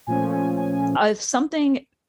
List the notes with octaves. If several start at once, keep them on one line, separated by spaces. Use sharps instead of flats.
A#2 F3 A3 C#4 G#5
G#5
G#5
G#5